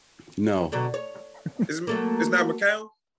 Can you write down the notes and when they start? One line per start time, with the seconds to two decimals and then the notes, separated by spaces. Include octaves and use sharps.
0.72 B2 D3 F#3
0.94 C#5
1.87 F#3 A3 A#3